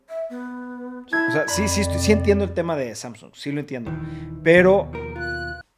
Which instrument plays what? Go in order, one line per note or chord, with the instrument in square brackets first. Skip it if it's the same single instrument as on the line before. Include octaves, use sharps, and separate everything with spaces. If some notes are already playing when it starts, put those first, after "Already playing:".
[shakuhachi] E5
B3
[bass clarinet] E4 [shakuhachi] A5 [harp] G#6
[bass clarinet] F2 [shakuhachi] D5 [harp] B5
[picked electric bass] D#1 E3 [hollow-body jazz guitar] D#3
[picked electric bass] D#2 B2
[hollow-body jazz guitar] F3 A#4
[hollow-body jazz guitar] F4 [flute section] F#6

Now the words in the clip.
Sí. O sea, sí, sí, estoy- sí entiendo el tema de Samsung, sí lo entiendo. Pero